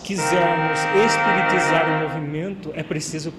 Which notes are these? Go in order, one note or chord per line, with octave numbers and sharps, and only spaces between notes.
D#3 A#3 C4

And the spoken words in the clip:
quisermos espiritizar o movimento, é preciso